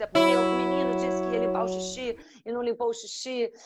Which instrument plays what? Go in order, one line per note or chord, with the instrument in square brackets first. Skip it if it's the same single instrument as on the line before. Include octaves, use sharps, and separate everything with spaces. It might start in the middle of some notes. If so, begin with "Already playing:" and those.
[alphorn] F#3 [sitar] E4 [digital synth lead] C#5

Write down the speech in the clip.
É porque o menino disse que ia limpar o xixi e não limpou o xixi,